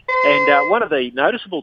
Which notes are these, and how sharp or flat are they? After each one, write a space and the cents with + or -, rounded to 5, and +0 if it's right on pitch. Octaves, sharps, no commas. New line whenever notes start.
C5 -30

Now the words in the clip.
And one of the noticeable